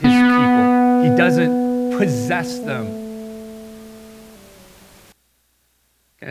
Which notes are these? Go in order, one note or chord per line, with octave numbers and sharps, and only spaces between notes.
B3
A3
G3
F#3
G3